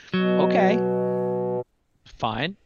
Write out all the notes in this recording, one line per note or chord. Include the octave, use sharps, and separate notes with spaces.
B2 F#3